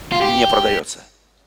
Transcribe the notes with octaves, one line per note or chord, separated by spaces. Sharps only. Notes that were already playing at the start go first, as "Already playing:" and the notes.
F4
G4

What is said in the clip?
не продается.